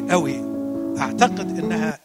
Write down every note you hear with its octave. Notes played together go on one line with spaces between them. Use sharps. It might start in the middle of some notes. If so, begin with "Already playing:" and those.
Already playing: A2 C#4
E4
E4
C#4
E4
A2
F#3
E4
A3